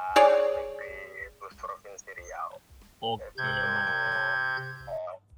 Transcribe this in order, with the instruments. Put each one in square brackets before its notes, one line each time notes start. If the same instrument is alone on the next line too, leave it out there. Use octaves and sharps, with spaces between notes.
[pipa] G#4 C#5 D5
[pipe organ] C3 G6 G#6